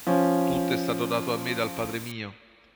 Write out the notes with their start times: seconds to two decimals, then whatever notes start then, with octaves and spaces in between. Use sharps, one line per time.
0.07 F3 C#4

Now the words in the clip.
Tutto è stato dato a me dal Padre mio